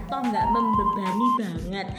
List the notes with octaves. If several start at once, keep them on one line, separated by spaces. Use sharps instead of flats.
F5
F#5
G#5
A5
A#5
C6
B5
C6
C6
B5
A#5
C6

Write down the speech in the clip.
Toh nggak membebani banget.